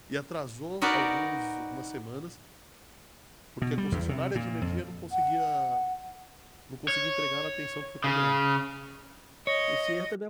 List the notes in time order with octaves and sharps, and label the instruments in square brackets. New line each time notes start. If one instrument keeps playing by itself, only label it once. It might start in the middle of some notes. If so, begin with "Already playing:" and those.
[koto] D#4 F#4 A#4 B4 D5
[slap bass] B2
G3
E2
C3
A#2
F2
[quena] F#5
[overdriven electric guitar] C#5
C#3
[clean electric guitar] C#5 [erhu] D#5